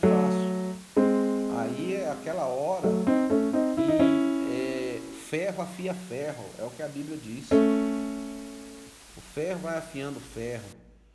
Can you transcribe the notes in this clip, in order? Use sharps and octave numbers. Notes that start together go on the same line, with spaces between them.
F#3 A3
G#3 C4
F#3 A3
C4 D#4
A3 C#4
C4 D#4
E4
D#4
C#4 E4
A3 C#4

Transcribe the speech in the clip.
fácil. Aí é aquela hora que é, ferro afia ferro, é o que a Bíblia diz. O ferro vai afiando ferro,